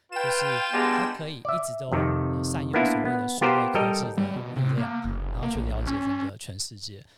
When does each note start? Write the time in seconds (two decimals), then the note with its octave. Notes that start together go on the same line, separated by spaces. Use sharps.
0.12 F4 B4 G5 E7
0.72 D3 G3 G#3 B3
1.45 D5 E5
1.92 F2 C3 D#3
2.74 A#3 B3 D4 E4 F4
3.05 B3
3.41 B3 F4 G4 A#4 C5
3.75 G3 A4 A#4 D#5 G5
4.18 G3
4.36 B2
4.56 C3
4.77 A#3
5.05 F#1
5.43 A#3
5.55 A#1
5.87 C#4